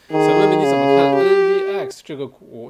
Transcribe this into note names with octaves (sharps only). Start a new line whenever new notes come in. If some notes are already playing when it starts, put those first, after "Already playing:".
D#3 G#4
C#3 G#4
G4